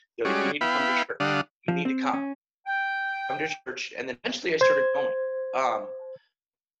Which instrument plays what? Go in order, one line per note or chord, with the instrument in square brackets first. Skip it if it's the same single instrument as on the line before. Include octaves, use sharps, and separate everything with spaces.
[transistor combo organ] G3 G#3 C#4 F#4 D5
B3 E4 F5 G5 B5
D3 G3 D4 F5 F#5 D#6
[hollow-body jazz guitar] F3
C4
C#4
[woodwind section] G5
[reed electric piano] C5 G#6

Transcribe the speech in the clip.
They're like, "You need to come to church. You need to come, come to church." And then eventually, I started going. Um,